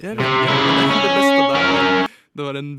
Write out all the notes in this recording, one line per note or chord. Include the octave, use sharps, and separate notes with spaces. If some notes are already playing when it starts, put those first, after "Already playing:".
C3
C#3 E4
C#4
C#4 A#4